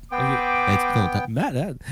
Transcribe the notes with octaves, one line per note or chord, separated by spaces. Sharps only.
B3 C4 B4 G5 D6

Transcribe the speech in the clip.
OK. Elle est toute contente. Malade.